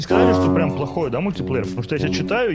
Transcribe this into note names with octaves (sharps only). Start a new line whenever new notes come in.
F#2
F#2
F#2